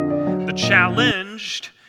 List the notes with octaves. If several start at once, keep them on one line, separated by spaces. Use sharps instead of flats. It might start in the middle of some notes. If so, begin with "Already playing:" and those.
Already playing: F2 D3 F3 D#5
D5
F#3
A#2 D#5
D3